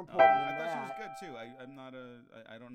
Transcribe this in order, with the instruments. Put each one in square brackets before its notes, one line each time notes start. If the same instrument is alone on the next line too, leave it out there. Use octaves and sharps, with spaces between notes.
[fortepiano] E5 G5